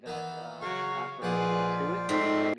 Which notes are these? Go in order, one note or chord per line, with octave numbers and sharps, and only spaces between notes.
D#3 E3 B3
C#3 F#3 F5 C#6
A#1 G#2 F4 G#4 B4 C5 D5 F#5
G#2 A3 C4 C6